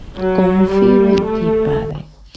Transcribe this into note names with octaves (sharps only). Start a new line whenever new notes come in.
F#3
G3
A3